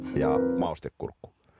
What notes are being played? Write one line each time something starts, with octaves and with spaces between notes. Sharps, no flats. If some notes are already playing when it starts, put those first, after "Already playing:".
Already playing: F2 D#3
F2
A#4
F2 B4